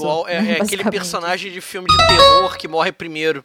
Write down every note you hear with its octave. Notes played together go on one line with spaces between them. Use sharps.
D#6
E5
A#5
C#5